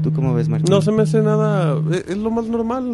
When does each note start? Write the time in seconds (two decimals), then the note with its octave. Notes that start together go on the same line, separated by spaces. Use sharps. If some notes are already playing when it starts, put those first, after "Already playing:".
Already playing: D#3
0.97 D#3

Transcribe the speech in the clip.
¿Tú cómo ves, Martín? No se me hace nada... eh, Es lo más normal.